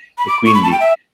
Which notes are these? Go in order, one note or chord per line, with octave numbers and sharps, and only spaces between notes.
B5
D6
C#6
B5
A5
G5
E5